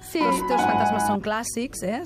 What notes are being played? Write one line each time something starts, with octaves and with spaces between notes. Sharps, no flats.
F#3 B5
G#5
G#2 F#5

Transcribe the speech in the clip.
Sí. Tots els teus fantasmes són clàssics, eh?